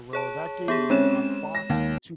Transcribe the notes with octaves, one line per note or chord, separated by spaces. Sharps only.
G#4 C#5 A5
B3 G4 G#4
G#3 C4 C#4 C#5 E7
A#6
D#2